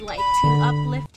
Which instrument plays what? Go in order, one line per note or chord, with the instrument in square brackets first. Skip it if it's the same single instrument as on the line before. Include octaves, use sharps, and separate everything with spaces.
[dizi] B5
[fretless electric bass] D3